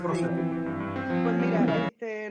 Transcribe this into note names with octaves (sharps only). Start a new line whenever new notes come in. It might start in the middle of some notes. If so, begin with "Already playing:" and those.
Already playing: F3
E3
C4
E3
E3
G2
G2
C4
F3
C#4
G3
E3
C#3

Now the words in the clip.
proceso? Pues mira, este,